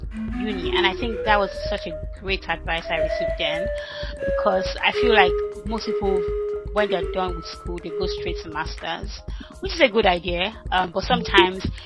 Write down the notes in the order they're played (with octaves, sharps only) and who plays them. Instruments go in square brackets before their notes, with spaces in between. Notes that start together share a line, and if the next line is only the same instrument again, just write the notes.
[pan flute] A3
B3
C4
F#4
F4
A#4
B4
C#5
D5
D#5
E5
D#5
E5
E5
D5
C#5
G#4
A4
G#4
G#4
G4
G4
A4
A4
G#4